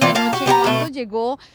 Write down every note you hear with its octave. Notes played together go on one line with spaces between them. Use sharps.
E3 C4 F4 D5
A#3 F4 F5 A5
F#4 G4
B3 G4 G#4 A#5
B2 A3